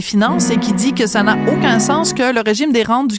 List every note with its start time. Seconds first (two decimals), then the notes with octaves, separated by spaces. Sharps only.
0.24 F3 F#3 A#3 B3
1.14 D3 G#3 B3 F#4